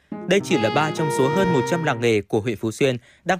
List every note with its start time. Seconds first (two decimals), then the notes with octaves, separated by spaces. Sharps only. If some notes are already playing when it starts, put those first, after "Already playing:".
0.12 G#3
0.21 F3
0.31 D#3
0.40 C3
0.50 A#2 G#4
0.62 F3
0.74 G#3
0.87 F3
0.98 F3 A#4
1.15 D#3
1.32 C3
1.39 A#2
1.49 C3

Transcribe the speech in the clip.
Đây chỉ là ba trong số hơn 100 làng nghề của huyện Phú Xuyên đang